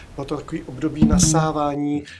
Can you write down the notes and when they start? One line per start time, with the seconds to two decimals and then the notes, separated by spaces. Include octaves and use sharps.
1.02 E3
1.12 F#3
1.23 D#3